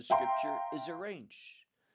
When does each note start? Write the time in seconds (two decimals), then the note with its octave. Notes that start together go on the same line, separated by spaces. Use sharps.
0.10 E5 F5 G5 A#5 C6